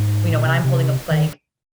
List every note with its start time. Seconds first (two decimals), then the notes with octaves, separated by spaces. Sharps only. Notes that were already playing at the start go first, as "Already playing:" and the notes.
Already playing: G#2
0.32 A#2
0.47 C3
0.64 C3
1.10 D#3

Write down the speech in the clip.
you know when i'm holding a plank